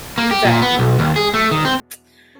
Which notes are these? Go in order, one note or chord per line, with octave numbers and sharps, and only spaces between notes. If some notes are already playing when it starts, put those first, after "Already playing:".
A#3
G4
A#2
B3
B1
D#2
G#4
A3
D#3
C4